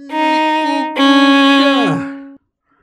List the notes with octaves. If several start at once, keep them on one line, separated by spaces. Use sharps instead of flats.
D#4
C#4